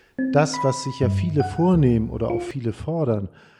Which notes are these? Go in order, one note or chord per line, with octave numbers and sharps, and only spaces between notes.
C4
B5
G2
F#5
C#2
F4